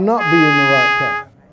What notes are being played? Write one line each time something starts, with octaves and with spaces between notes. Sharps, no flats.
G#4